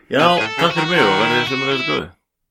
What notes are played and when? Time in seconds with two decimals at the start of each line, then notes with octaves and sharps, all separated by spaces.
0.20 B2 B4
0.38 A2 G#4
0.46 A4
0.58 C#3
0.71 F#4
0.77 D#3
0.96 D#3 F#4
1.21 E4
1.47 F#4
1.72 E4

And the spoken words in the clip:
Já, takk fyrir mig og verðið þið sem er þessu góði.